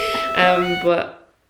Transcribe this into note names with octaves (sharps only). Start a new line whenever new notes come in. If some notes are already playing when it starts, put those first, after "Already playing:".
Already playing: E5
F#5